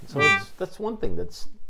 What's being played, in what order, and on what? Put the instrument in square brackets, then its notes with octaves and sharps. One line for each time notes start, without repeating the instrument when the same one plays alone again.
[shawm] G4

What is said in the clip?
So mm-hmm. it's that's one thing that's